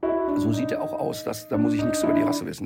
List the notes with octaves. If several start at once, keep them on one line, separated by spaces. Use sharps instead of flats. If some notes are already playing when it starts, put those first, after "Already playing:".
E4 F#4
D4
D#4
D4
D#4
D4 E4